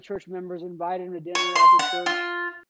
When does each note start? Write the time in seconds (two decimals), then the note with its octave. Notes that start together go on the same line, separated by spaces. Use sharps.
1.35 C#5
1.56 C6
1.79 F#5
2.06 F4